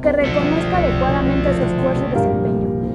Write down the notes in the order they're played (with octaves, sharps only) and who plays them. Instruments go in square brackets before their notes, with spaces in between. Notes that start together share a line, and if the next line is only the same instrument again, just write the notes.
[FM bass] B2 [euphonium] F3 [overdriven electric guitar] A3 D4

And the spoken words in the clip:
que reconozca adecuadamente su esfuerzo y desempeño.